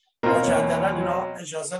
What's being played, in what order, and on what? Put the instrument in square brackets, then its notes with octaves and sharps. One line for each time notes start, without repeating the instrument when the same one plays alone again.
[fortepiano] B2 C4 F4 [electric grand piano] A#4 A#5
[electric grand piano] E2 A#3 C#5
F#3